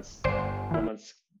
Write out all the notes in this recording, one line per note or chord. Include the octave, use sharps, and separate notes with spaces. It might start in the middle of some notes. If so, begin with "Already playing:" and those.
G1 C5 D5 C6
E3 E4